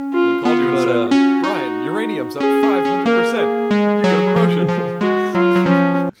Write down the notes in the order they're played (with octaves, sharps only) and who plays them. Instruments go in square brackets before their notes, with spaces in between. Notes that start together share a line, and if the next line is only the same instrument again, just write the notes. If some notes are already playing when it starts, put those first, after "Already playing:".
Already playing: [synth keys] C#4
[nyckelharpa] F4
[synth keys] B3 [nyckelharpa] F4
[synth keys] C#4 [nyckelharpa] F#4
[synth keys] D#4
[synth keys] C#4 [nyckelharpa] G#4
[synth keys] C#4
C#4
[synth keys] A#3 [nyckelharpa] A#4
[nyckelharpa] G#4
[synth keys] G#3
F#3
F3
F3
[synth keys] G#3 [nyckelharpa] F#4
[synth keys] F#3 [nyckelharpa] F4
[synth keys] F#3
[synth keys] F3 [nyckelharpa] C#4